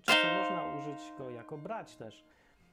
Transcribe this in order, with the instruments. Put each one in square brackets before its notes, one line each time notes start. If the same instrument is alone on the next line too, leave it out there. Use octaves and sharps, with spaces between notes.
[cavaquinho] D#4 F#4 C5 F5